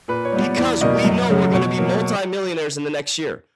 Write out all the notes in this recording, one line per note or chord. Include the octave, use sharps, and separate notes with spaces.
A#2 B4
C#5
G3 B3
D5
E2 D5
B2 G3 A#3 D#5
F#2
C#3 F#3 A3
B2
F#3 A#3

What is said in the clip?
Because we know we're going to be multimillionaires in the next year.